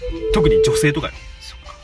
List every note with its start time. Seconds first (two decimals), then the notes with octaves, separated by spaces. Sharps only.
0.01 B4
0.10 E4
0.20 A4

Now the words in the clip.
特に女性とかよ、